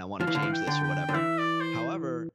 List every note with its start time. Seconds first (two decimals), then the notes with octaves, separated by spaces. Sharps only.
0.20 F3 F5
0.27 E3
0.35 D3
0.43 E3
0.52 G5
0.67 D3
0.83 G5
1.09 D3
1.14 E3 E5
1.38 D5
1.61 C5